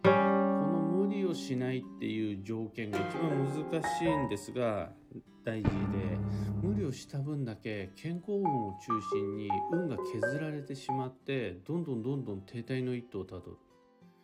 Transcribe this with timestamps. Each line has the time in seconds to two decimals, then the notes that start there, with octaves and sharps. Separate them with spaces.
0.04 G3 C#4
2.93 D#3 F3 F4 F#4
3.14 C4 G4 G#4
3.30 D4 F#4 D5
3.84 A#4 F5 G#5 A#6
4.05 D2 C#5 A#5 B5
5.65 C#2 G#2 G3 D4
8.45 G#5
8.90 D6
9.12 G4
9.50 G#5
9.73 C5
9.98 F#4
10.23 C#5
10.89 G#5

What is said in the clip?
この無理をしないっていう条件が一番難しいんですが、大事で、無理をした分だけ健康運を中心に運が削られてしまって、どんどんどんどん停滞の一途をたど